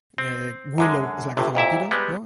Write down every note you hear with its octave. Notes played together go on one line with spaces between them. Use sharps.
C4
F#2 D3 G#3
G1 A2 C3
F2 A#2 E4 E5
G3 G#3 B3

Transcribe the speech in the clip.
eh, Willow es la caza vampiros, ¿no?